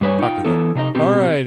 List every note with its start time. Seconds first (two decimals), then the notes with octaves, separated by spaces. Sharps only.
0.01 G2 G3 B4 C#5 G#5
0.19 D#4 F4 G5
0.44 E3 B3 E4 A4
0.75 C3 D4 D#4 D#5
0.95 B2 B3 C4 G4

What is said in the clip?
talk to them. All right.